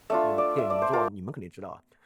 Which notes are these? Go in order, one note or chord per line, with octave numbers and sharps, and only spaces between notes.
A3 D4 F4 E5
D5
E5
D5
C5
F4 A#4